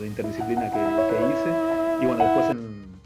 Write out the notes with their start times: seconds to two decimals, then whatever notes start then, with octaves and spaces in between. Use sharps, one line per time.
0.24 E4
0.40 F#5
0.57 F#5
0.73 E4 F#5
0.86 E5
0.98 C#5
1.09 B4
1.22 E4 C#5
1.71 E5
2.20 E4 F#5